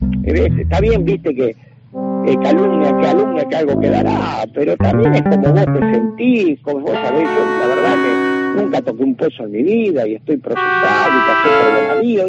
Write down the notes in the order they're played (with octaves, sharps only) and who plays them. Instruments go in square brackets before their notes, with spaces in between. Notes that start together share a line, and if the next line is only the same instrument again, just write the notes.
[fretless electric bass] C2 G3 B3
D#2 B3
B2 E3
E2
A#1 D#3
E3 C4 C#4
[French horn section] G3 [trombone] C4
[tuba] G#1 [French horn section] E4
[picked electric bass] G2
A#2
D3
G3
D3
C#3
A3
[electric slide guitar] A3 F5
[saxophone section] D#4 F#4
[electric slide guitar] C#4 B4
[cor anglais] F#4 [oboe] G4
[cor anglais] E4
[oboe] C#4 [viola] A4 F5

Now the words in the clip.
Está bien, viste, que eh, calumnia, que alumnia, que algo quedará, pero también es como vos te sentís, como vos sabés, yo la verdad que nunca toqué un peso en mi vida y estoy procesado y pasé por Bonadío